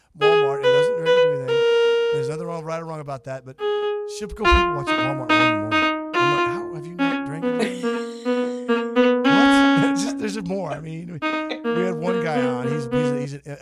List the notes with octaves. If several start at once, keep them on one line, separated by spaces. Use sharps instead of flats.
G#4
B4
B4
A#4
G#4
F4
D#4
D#4
D#4
F4
C#4
B3
A#3
B3
A#3
B3
C#4
D#4
A#3
A#3
B3
A#3
B3